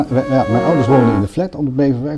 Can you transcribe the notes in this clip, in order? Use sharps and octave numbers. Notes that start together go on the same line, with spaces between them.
C#5
F#3 A#3 F#4
A2 C#4 A#4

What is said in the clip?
da- ja, mijn ouders woonden in de flat op de Beverweg.